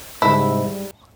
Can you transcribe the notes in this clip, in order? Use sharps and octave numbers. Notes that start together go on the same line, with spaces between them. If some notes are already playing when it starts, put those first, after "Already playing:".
G#2 G3 E4